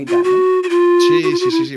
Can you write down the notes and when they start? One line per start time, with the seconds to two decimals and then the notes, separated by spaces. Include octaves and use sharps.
0.09 F4
0.24 F#4
0.63 F#4
0.69 F4
1.23 F#4
1.31 F4
1.40 F#4
1.51 E4